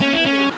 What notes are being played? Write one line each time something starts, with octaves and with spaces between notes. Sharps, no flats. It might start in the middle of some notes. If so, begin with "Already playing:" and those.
C#4
E4
C#4